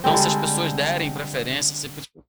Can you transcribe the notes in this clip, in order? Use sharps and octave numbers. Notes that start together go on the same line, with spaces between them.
D3 G3 G#3 C4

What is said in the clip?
Então, se as pessoas derem preferência, você, tipo,